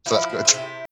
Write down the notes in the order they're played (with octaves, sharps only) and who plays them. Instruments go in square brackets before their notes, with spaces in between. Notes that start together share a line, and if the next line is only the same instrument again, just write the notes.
[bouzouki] F3 E4
C4
G#4
C3 E4 G4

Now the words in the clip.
So that's good.